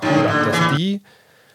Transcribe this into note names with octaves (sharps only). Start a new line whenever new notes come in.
D#2 A#2 D#3
A2
A#2 D3
C#3
D3 E3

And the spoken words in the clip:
Hut ab, dass die